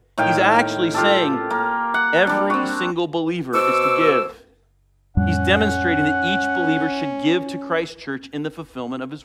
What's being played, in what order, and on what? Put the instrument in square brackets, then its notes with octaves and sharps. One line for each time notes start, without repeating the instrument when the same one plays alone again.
[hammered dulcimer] A2 D#3 F5 G5
F4 G4 A4
A#3
F#5
G3 D4
C4 F#4
[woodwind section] B2 C5 C#6 D6 E6
[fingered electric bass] F2 A2 G3 [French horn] C#4 [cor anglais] F#5